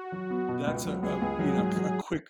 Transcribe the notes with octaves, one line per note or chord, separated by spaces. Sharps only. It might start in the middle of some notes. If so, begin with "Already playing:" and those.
Already playing: F#4
F#3
B3
B2
C#2
F#3
C#2 G#4
C#2
F#3
G#2
F#3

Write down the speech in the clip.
that's a, a, you know a quick,